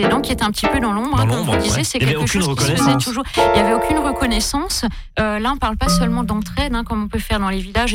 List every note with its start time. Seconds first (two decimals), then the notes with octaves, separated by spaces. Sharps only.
0.03 E3 A3 A#3 C#4 G4
0.64 D4 D#4 G4 A4 E5
1.53 G#3 C4 E4 A#4
2.56 F2 B2 E4
2.79 C#4 D6 D#6
3.37 F4 A4 A#4 C#5 E5 A5
5.86 F3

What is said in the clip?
aidants qui étaient un petit peu dans l'ombre. Dans hein, comme vous disiez, ouais. c'est quelque chose qui se faisait reconnaissance. toujours. Il n'y avait aucune reconnaissance. Euh, là, on parle pas seulement d'entraide, hein, comme on peut faire dans les villages,